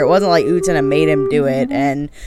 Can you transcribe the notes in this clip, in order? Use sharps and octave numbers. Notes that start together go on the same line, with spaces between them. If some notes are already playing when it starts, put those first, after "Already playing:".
Already playing: G#4
G4
B3
B3
B3
C#4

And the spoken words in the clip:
It wasn't like Utena made him do it, and